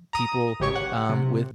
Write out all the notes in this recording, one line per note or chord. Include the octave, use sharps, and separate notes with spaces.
A#5 D#6
G#1 C#2 G4 C#5 C#6
F#5
C3